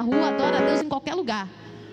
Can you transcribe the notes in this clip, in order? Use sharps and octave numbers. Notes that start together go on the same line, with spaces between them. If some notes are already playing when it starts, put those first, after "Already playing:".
G#3 C#4
F#3 B3
G#3 C#4